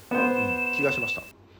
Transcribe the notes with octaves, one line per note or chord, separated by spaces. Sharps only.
B3 C5 E7